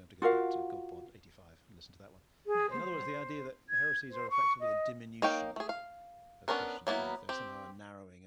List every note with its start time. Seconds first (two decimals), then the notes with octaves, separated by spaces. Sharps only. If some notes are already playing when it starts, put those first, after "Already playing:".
0.22 F4 F#4 A#4 F5
2.46 G#4
2.70 C5
3.69 G#6
4.10 C5
4.30 C#6
4.60 D#5
5.22 A#3 D#4 C#5 F5 G5
5.56 A3 G#4
5.69 F5
6.48 B3 C#4 D4 A#4 B4
6.87 F#3 A#3 B3 E4
7.29 C4 G4